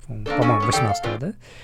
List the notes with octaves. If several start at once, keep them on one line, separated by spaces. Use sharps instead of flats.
A#3 C4 D4 A4
A#3 C#4 A4 G#5
A3 B3 C#4
C#3 E3 G4 A4 D5 G5
A4 F5
E3 C4 F4 B4 D5